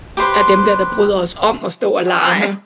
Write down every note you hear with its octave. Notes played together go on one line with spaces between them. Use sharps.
G4 B4 C5 C6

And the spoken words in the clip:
er dem der, der bryder os om at stå og larme.